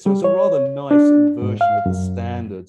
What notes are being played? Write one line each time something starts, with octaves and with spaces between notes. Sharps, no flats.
G3
C#5
D4
G#2
F5
F#2